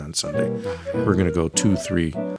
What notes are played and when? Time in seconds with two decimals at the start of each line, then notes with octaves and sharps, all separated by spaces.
0.24 D5
0.33 B2 G3 A#3 E4 C#5
0.63 B4
0.86 C#5
0.93 B2 G3 A#3 E4 B4
1.19 B4
1.24 A#4
1.54 F#3 B3 D4 B4
1.74 E5
1.84 D5
2.14 F#3 B3 D4 E5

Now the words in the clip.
on Sunday. We're going to go two, three,